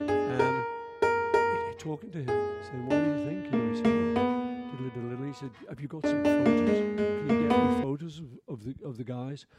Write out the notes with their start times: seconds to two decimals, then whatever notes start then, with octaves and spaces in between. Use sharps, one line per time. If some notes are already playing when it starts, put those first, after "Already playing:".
Already playing: D4
0.08 G#4
0.39 A#4
1.02 A#4
1.34 A#4
2.28 G#4
2.90 D4
3.53 A#3
3.85 A#3
4.16 B3
6.04 D4
6.25 D4
6.46 A#3
6.67 G#3
6.98 G#3
7.29 A#3
7.50 B3